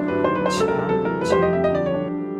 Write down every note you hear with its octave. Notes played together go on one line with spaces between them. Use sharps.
G2 B4
D#3 C5
B4
F#3 C5
C#2
A#4
G#3
A#4
C3 A4
E3 A#4
F1 B4
C5
F3 D#5
F2 E5
D#5
D3
D5
C#5